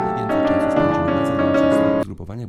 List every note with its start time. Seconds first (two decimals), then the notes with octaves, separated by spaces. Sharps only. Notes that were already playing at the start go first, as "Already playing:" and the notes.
Already playing: A#2 F#3 A3 G4 A4
0.29 C#4 D#4
0.45 D4
0.61 D4
0.76 E2 C#3 E3 G#3 D4
0.91 D4
1.08 C#4
1.39 C#4 D#4
1.54 C#4 D#4
1.71 A2 F3 G#3